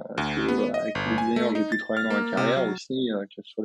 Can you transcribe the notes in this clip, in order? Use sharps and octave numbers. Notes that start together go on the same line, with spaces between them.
D2
B3
D#5
G1
G#5
A3
D#4
A6
F6
A#3
C3
F#3